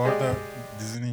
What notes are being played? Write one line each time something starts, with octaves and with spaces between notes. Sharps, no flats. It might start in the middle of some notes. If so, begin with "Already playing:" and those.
G#3 G4 D5 D#5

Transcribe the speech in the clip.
arada dizinin